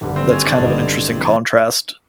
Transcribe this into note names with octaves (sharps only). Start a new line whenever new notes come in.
G#1 G2 D3 G3
C4
C#4
D4
G#1 G2 D3 G3 D#4
C3 E3 G#3 C4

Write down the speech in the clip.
That's kind of an interesting contrast